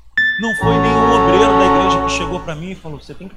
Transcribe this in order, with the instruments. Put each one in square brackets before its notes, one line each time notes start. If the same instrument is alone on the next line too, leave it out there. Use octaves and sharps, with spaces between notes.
[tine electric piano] A6
[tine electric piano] A1 [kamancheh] C#4 A4 [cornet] F#4 [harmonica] G#5 A#5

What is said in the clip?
não foi nenhum obreiro da igreja que chegou para mim e falou: você tem que